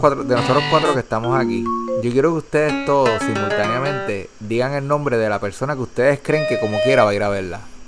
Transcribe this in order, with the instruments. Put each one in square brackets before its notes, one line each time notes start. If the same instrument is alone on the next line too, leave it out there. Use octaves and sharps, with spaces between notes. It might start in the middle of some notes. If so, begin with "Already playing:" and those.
[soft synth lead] C#4
[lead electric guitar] C#2 C3 [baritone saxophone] B3
[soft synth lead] D3 [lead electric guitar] A4 B4
[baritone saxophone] F3
[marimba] F4
A#3
C#6
C5
[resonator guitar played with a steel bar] C#4
A3
C#4
G3
G#3
F3
G3
[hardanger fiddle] D#5
D#5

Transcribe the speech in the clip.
cuatro, de nosotros cuatro que estamos aquí, yo quiero que ustedes todos simultáneamente digan el nombre de la persona que ustedes creen que como quiera va a ir a verla.